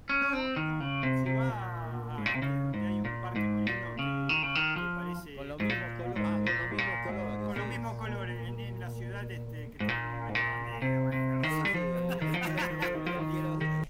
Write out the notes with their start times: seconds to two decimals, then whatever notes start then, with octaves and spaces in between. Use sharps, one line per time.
0.09 C#4
0.33 C4
0.56 D#3
0.80 C#3
1.03 C3
1.26 C3
1.49 A#2
2.18 G#2
2.26 A#2
2.35 C3
2.42 C#3
2.74 G#2
3.05 A#2
3.36 G#2
3.67 A#2
3.99 C#3
4.29 D#3
4.43 C#3
4.55 D#3
4.76 F3
5.60 G#2
5.69 A#2
6.16 G#2
6.46 A#2
6.71 G#2
6.78 A#2
7.09 G#2
7.56 A#2
9.80 G#2
9.88 A#2
10.29 G#2
10.35 A#2
10.82 C3
11.12 C3
11.43 D#3
11.65 G3
11.74 F3
12.22 D#3
12.34 F3
12.46 D#3
12.57 F3
12.70 D#3
12.82 F3
12.95 D#3
13.06 F3
13.19 D#3
13.61 D#3